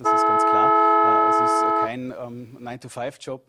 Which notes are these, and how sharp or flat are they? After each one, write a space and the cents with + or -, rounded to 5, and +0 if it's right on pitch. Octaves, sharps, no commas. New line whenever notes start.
E4 +5 A4 -40